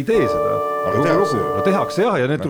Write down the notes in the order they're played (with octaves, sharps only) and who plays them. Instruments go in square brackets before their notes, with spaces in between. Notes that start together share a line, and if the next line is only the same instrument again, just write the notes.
[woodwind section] F#2 D3 D5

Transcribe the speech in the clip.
ei tee seda. kogu lugu, no tehakse jah, ja need no.